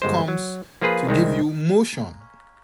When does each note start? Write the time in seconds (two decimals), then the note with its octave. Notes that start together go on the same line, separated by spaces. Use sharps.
0.02 G1 G#3 C5
0.28 F#3
0.81 F3 A#3 F4 G#4 B4
1.07 C2 D#3 G#3 C4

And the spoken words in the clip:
comes to give you motion.